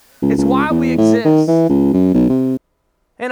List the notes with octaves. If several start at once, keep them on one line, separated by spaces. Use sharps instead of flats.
C#2
C#2
E2
A2
D#3
E3
C#2
F#2
B1
C3